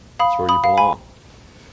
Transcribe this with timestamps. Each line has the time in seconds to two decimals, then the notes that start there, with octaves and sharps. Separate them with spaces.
0.19 F5 B5 D#6
0.49 B5 D#6
0.64 F5
0.78 G#5 B5